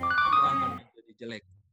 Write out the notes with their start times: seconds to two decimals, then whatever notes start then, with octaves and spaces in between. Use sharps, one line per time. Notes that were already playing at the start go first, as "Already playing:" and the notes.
0.03 D6
0.11 F#6
0.18 D6
0.25 C#6
0.33 D#6